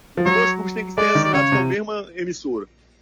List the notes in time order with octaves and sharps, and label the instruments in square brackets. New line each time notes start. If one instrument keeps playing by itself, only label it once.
[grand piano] F3
[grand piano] F#3 [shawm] C#5
[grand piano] G#3 [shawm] D5
[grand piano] D#3
[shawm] D5
[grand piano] C#3 [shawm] C#5
[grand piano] C3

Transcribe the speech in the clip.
os dois clubes têm que ter assinados com a mesma emissora.